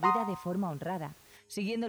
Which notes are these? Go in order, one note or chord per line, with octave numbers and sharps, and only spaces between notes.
F#5 A#5 C6 D#6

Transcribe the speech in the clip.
vida de forma honrada, siguiendo